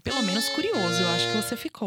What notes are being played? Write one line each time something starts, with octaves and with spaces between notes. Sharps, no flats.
C#4 A4
A#2 F4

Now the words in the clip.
Pelo menos curioso, eu acho que você ficou.